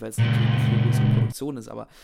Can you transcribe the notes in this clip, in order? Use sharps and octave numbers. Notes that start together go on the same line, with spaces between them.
C#2 A#2